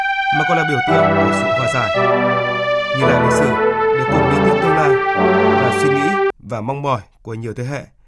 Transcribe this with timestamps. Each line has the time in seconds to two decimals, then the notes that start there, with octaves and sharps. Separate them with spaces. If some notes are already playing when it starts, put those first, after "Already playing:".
Already playing: G5
0.34 F#5
0.87 G2 E3 G3 E5
1.94 B2 G3 D5
3.00 E2 B2 A3 B4
3.54 A4
4.07 E2 C#3 G3
4.60 G4
5.14 G2 F#3 A3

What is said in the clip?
mà còn là biểu tượng của sự hòa giải. Nhìn lại lịch sử để cùng đi tiếp tương lai là suy nghĩ và mong mỏi của nhiều thế hệ